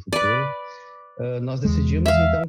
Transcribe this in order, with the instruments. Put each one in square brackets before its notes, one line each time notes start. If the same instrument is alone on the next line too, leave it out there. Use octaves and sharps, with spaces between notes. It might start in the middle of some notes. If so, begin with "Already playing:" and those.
[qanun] B4 D5
[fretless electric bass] E2 G#3
[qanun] E5 F5